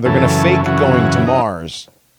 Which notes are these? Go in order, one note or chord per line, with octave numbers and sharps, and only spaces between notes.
F#2 C#3 E3 A4
F#2 C#3 E3 F#4
D#4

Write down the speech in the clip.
they're going to fake going to Mars